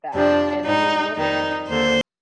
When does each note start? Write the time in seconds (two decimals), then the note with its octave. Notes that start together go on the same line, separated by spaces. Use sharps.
0.13 F2 C3 F3 D4
0.65 G#2 G3 D#4
1.17 F2 D#3 G3 D#4
1.69 D#2 D3 C5